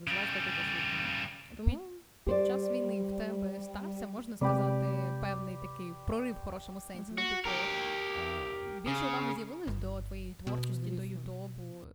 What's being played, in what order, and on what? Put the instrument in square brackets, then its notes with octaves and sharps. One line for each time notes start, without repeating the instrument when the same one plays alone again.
[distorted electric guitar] C#3 G3
[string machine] G3 [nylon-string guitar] G4 C5 D5
[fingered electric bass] C3 G#3 C4 [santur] G4 B4 D5
[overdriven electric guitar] F#4
G4 A#4
C#3
[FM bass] G1
B2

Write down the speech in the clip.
розвивається, так як я собі планую. Тому під час війни в тебе стався, можна сказати, певний такий прорив в хорошому сенсі. Uh-huh. Ну, типу, більше уваги з'явилось до твоєї творчості, Звісно. до Ютубу.